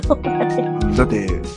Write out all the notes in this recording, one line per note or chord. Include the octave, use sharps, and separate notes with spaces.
D#3 F4 F#5